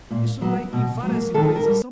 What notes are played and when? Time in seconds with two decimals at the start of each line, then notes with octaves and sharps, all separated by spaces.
0.10 A#2
0.42 F#3 B3
0.73 B2
1.03 F#3 A#3
1.34 D#3 A4
1.56 A#4
1.66 G3